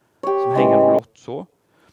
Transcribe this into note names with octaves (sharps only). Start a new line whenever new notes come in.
G4 C#5
C#3 E3 G#3